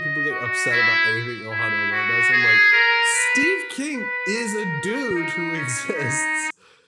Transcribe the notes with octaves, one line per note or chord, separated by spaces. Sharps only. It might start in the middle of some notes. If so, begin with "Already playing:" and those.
Already playing: D#5
F#4
E4
E4
F#4
G#4
A#4
B4
B4
A#4
D#4
C#4
D#4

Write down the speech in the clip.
people get upset about anything Ilhan Omar does. I'm like, Steve King is a dude who exists,